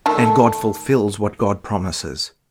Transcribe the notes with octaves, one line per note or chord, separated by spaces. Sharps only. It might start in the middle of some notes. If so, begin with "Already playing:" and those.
D#3 A3 A4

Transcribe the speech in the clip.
and God fulfills what God promises,